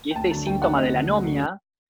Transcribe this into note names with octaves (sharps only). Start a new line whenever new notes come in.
G5
D2 A5
D3 F#3 A5
D2 G5
D3 F#3 F#5
D2 D#5
D3 F#3
D2
D3 F#3